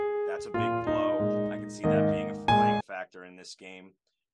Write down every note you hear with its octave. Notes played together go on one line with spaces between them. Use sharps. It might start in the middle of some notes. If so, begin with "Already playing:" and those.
Already playing: G#4
A#2 A#3 F4
D#4
A#2 G#3
G#2 D#3 A#3 D#5
A#2 G#3 G#5